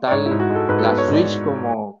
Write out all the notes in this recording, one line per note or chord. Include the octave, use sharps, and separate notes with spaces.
D5
G#2 C#5
E4
G#2
F#4
G#3
A4
G#2 B4
A4
B4
B3
C#5
G#2
D5